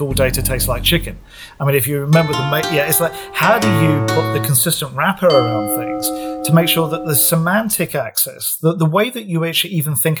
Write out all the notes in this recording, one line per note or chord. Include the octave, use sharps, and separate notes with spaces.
F1 F#2
A4
F4
G4
F#3
A2
F#4
D#4 C5 F#5 E6